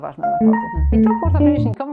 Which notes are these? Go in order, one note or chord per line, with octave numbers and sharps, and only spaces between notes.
F5
A3
A#5
C#2
A3
A#5
F2
D4
A2